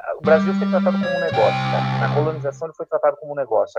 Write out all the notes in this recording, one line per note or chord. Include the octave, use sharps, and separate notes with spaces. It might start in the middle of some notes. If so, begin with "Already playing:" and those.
G3
C#5
C2 G5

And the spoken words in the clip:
O Brasil foi tratado como um negócio, cara. Na colonização ele foi tratado como um negócio.